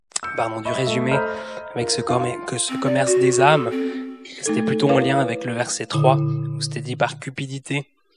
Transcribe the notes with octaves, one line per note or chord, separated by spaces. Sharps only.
E6 G6 C#7
D#5 E5 B5 C#6
A3 A4 D#5 E5
C5 D#5 A#5 B5 F6 G6
F4 A#4
F4
C4
D5
F#4
F#4
A4
C4
A3 D#4 A4
E4 A#4 B4 C#5 F5
A#2 D3 E4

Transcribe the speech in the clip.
pardon, du résumé avec ce, que ce commerce des âmes, c'était plutôt en lien avec le verset 3, où c'était dit par cupidité,